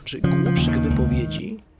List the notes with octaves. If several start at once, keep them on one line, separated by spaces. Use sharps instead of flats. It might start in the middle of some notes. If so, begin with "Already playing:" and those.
C#3 F3
F3
D#2
D#3
C#2